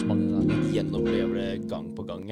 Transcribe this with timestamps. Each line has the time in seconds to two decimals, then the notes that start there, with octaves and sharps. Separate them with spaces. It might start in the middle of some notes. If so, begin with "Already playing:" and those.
Already playing: F#3 A#3 D#4
0.37 D#3 G3 C4 F4
0.93 A3 C4 F4 A#4